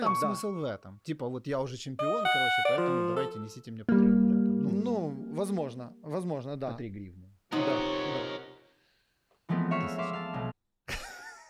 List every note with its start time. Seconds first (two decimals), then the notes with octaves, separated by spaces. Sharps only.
0.06 C#6
1.99 D#5
2.25 F#5
2.65 D5
2.78 F3
3.16 A4
3.89 G3 A#3
7.52 C3 F3 D#4 A#4 C#5 F#5
9.49 E3 F3 G#3 A3 B3 C4
9.71 C#5 E5 F5 C#6
9.98 E5 F5 C6 D6
10.13 F5 A5
10.33 B1 G#3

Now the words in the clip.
там да. смысл в этом. Типа, вот я уже чемпион, короче, поэтому давайте несите мне по 3 рубля. Там, ну, Ну, возможно, возможно, да. по 3 гривны. Да, да. Тысячи.